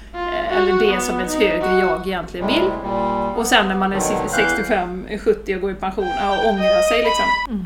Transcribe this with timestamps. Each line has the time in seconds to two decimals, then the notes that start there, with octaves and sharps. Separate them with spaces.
0.15 F4
0.48 F#4
0.89 B3
1.27 D#4
1.61 F#4
2.40 A2 C3 G3 G#3
2.82 A#2 G3
3.34 B3
3.93 B2 D3 D#3 F#3
4.33 E2 E3 F5 F#6 G6
6.03 G5
6.58 D#5
7.06 B5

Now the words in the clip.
Eh, eller det som ens högre jag egentligen vill. Och sen när man är 65-70 och går i pension och ångrar sig liksom, Mm.